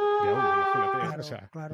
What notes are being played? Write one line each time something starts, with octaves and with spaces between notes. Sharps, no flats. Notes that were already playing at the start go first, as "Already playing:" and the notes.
Already playing: G#4
G4